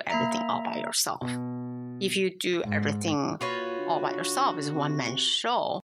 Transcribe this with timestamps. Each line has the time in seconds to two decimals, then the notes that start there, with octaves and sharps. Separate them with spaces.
0.10 A#3 E5 A#5
1.22 B2
2.65 G#2
3.41 A#2 F4 F#4 B4 C#5
3.79 D3
4.74 C3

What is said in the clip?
everything all by yourself. If you do everything all by yourself, it's one man show,